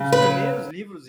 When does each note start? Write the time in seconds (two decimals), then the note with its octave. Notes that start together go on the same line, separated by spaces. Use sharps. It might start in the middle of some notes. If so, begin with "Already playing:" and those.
Already playing: C#3
0.12 B4
0.22 F#3